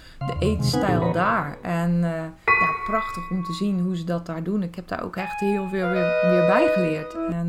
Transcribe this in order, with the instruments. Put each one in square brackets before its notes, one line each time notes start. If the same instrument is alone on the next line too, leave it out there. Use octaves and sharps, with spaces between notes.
[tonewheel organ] C#3 F5 C6
E2 D3
C3 D#3 G#3
B3 C4 D#4 B4 F#5 G#5
A#2 D3 B3 D#4 G4 A4
B4 C#5 D#5 A#5 B5
[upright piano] C#6 B6 D#7
[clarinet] G#5
[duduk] B4 [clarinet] F5
[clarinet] D#5
[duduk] E4